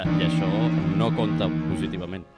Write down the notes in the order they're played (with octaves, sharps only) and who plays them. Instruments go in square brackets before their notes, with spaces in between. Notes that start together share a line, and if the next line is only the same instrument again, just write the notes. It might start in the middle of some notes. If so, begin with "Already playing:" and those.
[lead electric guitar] D#2 D#3 [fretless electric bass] E3 D4